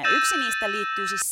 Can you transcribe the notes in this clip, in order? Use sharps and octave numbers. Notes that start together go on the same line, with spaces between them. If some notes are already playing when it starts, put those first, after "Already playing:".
E6 G6 A6 A#6 D#7 E7